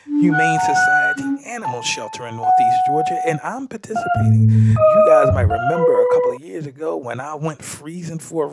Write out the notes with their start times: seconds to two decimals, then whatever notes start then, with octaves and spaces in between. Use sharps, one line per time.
0.07 D4
0.32 F#5 F#6
0.57 A#5
0.75 F#6
1.16 C#4
1.65 A5
2.43 F#5
3.96 F5
4.16 A2
4.76 D#5
5.30 F#2
5.50 F5
5.75 B4